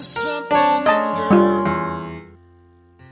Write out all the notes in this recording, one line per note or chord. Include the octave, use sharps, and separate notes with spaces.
A#4
D4 C#5 A5
C#4 D#5 A5 C6
G3 F4
E2